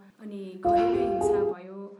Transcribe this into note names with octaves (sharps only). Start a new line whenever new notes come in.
F4
G4
G#4